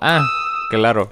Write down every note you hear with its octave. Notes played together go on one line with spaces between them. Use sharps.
D#6 E6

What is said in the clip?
ah, claro,